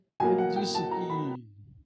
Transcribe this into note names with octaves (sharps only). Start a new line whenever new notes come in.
B2 F#3 A#3 G#5
F#5
G5
A5
A#5
B5